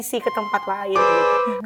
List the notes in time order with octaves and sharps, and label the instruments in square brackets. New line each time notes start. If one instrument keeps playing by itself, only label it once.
[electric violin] C6
[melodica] G#4 D5 [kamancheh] B4 [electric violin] C5 E6 [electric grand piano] D6